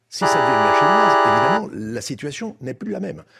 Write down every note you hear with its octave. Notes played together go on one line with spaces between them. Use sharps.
E4 G4 G#4 D5 A#5 F#6